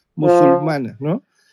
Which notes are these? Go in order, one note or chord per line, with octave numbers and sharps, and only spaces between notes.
F3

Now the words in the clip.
musulmanas, ¿no?